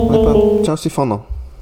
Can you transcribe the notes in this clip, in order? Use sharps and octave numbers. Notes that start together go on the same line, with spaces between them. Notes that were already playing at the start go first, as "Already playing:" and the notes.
Already playing: F#2 A3 A#3
A3
G#3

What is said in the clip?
On n'est pas, tu es aussi fendant.